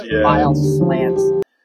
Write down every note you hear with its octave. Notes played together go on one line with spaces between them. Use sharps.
D#2
D#2
D3
G4
F3
G4
G4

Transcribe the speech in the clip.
Yeah. mild slants